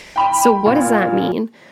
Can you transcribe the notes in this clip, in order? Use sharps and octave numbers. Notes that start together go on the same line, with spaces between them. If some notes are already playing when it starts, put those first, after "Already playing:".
G5 B5
A#2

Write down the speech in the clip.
So, what does that mean?